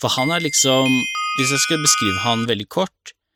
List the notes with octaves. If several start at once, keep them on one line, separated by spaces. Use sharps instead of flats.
C7
G7
D#7
D#6
D7
F#6
D#6
F7